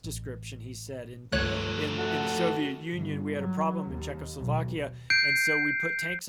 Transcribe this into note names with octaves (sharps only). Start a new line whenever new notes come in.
A1
C#2 G2 D#3 F3 A3 C#5 F#6
F#4 A4
G1
F#3
D#2
B1
G6 C7 D7